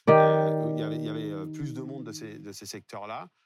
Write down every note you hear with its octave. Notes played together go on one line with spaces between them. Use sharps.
D#3 G4 D5